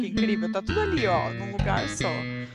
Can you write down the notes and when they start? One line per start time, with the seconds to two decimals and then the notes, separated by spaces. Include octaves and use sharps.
0.17 A3
0.69 E2
0.97 A#2
1.59 F#1
1.77 G#2
2.00 B2